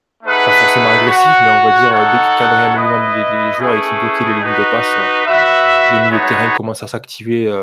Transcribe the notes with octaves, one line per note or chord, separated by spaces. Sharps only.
A3 D#4 G#4 B4 F#5
F#4 C#5 F#5
D#4 A4 C#5 F#5
E4 B4 D#5
A3 C#4 E4 G#4 B4
D#4 F#4 B4
F#4 B4 E5
G#3 B3 D#4 F#4 C#5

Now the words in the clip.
pas forcément agressif, mais on va dire euh, dès qu'il cadrait un minimum les, joueurs et qui bloquaient les lignes de passe, euh, les milieux de terrain commencent à s'activer